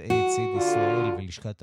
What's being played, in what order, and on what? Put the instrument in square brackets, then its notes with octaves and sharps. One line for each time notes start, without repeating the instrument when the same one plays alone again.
[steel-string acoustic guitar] F#4
[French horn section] D3 F4